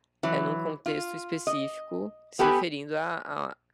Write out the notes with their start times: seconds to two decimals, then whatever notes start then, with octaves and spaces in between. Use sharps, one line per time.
0.23 E3 F#3
0.86 F4
1.47 D#5
2.39 B3 G4 A4 B4 G#5